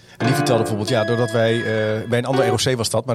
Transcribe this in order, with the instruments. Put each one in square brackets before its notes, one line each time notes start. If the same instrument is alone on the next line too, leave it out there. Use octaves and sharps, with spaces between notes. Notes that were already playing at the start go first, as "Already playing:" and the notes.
[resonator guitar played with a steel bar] G2 D3 [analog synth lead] F3
[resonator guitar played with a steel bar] E4 [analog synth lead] G#6
[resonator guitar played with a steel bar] F#4 [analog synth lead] G4